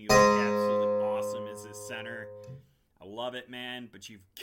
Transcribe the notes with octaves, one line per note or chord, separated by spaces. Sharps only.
G#2 D#5 D#6